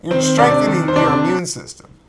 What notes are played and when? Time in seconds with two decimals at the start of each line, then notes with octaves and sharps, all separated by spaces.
0.10 D#3 C4 C5
0.38 C3 D4 D5
0.67 D#3
0.88 C5
0.96 C3 D4 D5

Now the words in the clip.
You're strengthening your immune system.